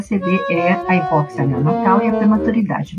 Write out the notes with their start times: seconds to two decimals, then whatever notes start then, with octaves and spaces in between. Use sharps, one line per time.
0.22 C#5
0.55 F4
0.84 F#4
1.32 A#2
1.46 F2
1.64 A#3
2.09 A3
2.30 D#2